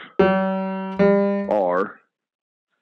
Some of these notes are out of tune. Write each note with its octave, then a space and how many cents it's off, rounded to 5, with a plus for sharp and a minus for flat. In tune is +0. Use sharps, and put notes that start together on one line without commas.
G3 -45
G3 +35